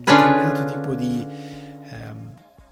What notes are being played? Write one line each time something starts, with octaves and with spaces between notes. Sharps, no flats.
D3 C#4 D4 F4 G#4 B4